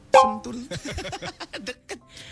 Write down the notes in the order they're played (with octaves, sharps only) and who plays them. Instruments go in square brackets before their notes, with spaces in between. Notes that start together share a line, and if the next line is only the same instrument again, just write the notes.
[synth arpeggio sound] C5 G5 G#5 C6